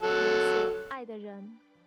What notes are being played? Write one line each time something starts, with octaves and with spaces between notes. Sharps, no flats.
F#3 A4